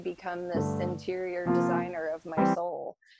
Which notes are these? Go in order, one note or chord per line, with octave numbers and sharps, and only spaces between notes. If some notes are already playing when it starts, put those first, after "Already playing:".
G2 D3 A3
C3 F3 A#3 F4
E3 G3 C4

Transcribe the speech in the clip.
become this interior designer of my soul,